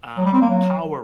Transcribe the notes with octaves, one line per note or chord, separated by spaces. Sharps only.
F#3
G3
C4
A#3
F#3